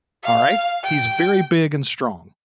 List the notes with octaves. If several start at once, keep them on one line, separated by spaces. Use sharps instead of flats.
F5
G5